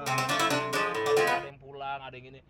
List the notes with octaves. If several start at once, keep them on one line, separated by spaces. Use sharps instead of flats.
C3 C4
C4
F3 A3 D4
E4
C3 D4
F3 G#3 D4
A2
D4
F3 G#3 C4
B3